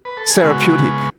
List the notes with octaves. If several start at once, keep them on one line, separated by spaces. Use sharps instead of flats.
B4
A4
G#4
C#3 G#3 B3 F#4